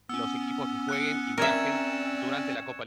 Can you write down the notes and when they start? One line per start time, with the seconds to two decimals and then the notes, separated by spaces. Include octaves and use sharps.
0.09 B3 C#4 E6
0.89 F#6 C#7
1.38 C4 C#4 A#4 D5 E5 C#6 G#6 E7